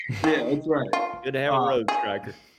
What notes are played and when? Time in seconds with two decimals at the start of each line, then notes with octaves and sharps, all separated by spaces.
0.24 D#3
0.93 F4
1.88 G#4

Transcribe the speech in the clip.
yeah, that's right. good to have a uh, road striker.